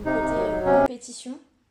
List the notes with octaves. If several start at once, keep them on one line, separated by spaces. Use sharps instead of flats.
C3 D#4
C3
F#3
F#3
C3 C#4